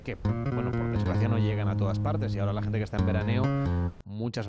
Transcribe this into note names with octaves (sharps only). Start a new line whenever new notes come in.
G#2
A#2
C#3
B2
A#2
G#2
F#2
G#2
F#2
G#2
C#3
F2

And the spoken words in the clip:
que, bueno, por desgracia no llegan a todas partes y ahora la gente que está en veraneo muchas